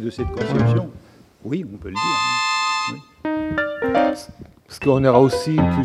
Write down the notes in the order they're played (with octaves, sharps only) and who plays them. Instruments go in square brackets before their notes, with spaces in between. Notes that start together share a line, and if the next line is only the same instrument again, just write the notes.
[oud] G4
A3 B3
D2 A#2
[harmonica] A5 C6 D#6
[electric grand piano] D#4
D5 F6 A6
C4 A#4
C4 D#4 C#5 D5 F5
[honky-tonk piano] E7
F5
B4
F2